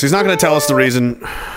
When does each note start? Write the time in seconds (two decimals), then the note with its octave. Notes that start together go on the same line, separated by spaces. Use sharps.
0.19 A4
0.46 D5